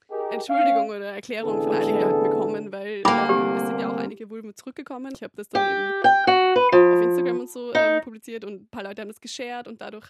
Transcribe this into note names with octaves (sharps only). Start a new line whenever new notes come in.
D#4 G4 G#4 A#4
C#4 F5
A1 D3 B3 E4 G#4 A4
D2 A#3 E4 G4 B5 D6
G2 C3 G4
G4
G5
F#4
B4
F3
D#4